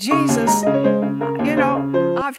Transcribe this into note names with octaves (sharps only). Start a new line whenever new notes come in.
C#3 C#6
D#2
G#3 A#5
C#3 D#5
C#5
G#3 C5
C#3
C#3 A#4
D#2
C#3 C5
C#3
F3 C5